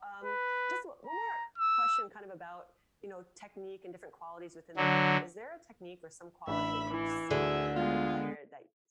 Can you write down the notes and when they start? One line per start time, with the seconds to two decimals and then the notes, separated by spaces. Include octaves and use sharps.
0.24 B4
1.07 A#5
1.58 E6
4.77 D3 F#3
6.47 A1 D4 E5 B5
6.90 E3
7.31 D2 D3 A3 G#4 E5
7.76 G#3 B3 F4